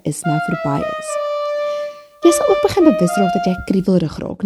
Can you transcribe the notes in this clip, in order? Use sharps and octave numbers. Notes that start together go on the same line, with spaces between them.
F5
E5
D#5
D5
D5
D#5
F5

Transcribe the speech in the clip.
is nou verby is. Jy sal ook begin bewus raak dat jy kriewelrig raak.